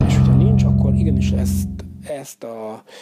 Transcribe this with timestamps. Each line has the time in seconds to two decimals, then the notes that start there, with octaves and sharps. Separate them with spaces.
0.01 F1 C2